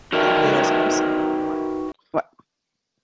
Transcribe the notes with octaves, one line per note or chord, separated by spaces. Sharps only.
D#4 F#4 A#4 B4 E5 G5